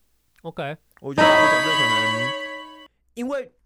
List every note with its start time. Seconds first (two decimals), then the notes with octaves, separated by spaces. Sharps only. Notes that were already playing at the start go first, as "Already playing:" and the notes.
1.18 D#4 E4 C#5 B5